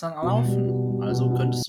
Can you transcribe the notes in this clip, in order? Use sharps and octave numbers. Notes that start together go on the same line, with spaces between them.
B2
G3
B2
G3
B2
B2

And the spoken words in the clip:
dann laufen. Also könntest